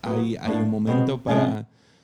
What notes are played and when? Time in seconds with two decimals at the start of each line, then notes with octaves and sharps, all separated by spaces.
0.04 A#2 F#3 B3
0.45 A2 F3 A#3 D4
0.87 B2 G#3 C4
1.28 C3 F3 G#3 C#4